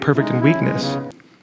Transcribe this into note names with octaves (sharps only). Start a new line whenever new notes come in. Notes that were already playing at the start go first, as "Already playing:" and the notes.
E4
G#3 D#4
E4
C#4
G#3
B3
C#3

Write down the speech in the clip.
perfect in weakness.